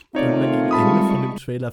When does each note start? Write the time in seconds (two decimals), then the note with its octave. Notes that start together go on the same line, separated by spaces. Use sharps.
0.15 D#3 A3 C4 D#4 F4 C#5 D5
0.71 G3 G#3 A5 B5 C#6 D#6